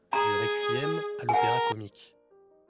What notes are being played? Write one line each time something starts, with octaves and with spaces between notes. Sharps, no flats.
G#4 A#5
G#5
A#4 F#5